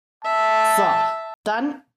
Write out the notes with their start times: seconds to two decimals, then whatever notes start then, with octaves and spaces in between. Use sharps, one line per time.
0.24 E5 A5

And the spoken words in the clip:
So, dann